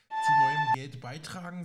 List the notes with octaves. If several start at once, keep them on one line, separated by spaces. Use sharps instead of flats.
A5